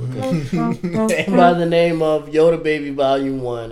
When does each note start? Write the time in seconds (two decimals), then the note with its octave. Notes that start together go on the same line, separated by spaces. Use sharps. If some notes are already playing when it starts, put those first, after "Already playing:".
0.18 C4
0.56 A#3
0.94 A3
1.33 B3